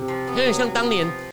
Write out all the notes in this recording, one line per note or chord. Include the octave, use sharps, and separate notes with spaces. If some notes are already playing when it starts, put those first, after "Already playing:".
Already playing: C3
F3
B3
F#3
F#3
B3
F3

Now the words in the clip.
有点像当年。